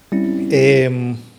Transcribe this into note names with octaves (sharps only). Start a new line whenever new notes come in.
G3 C4 C#4 E4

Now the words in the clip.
Eh,